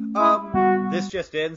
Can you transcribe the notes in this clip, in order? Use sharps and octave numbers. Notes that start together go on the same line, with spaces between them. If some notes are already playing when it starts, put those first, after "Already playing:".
Already playing: A3 C#4
E4
G3 B3 F#4